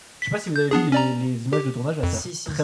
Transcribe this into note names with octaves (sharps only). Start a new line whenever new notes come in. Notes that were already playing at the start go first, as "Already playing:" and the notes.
B6
G6
B3 D4 G#4
C#4 D5 A#5
G4
F2